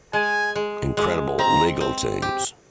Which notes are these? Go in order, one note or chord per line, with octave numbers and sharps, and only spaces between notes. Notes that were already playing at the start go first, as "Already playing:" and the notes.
G#3 G#5
G#3
G#3
C4 A#5
C4
G4